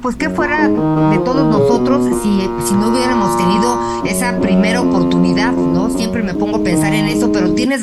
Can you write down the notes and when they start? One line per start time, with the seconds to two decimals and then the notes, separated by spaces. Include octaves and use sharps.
0.19 F#2
0.38 A#2
0.58 G#2
0.77 D#3
0.95 D#3
1.15 F3
1.33 D#3
1.53 C#3
1.72 B2
2.11 A#2
4.02 F#2
4.37 F2
4.40 F#2
4.79 F2
5.56 F2
5.94 F#2
6.33 G#2
6.72 D#3
7.09 G#2